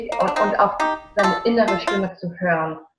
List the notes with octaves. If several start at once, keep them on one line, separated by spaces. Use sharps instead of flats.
A#3
C4
D4
C4 D#4
D#4 G4
G4
F4 A4
F4 A4
F4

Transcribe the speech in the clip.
und, und auf seine innere Stimme zu hören.